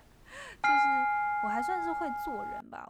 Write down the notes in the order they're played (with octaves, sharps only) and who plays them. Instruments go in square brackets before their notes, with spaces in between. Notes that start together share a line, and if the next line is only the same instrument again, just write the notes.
[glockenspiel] G#5 F6 C7